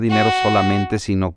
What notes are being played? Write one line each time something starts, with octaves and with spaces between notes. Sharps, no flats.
F#4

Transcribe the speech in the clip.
dinero solamente, sino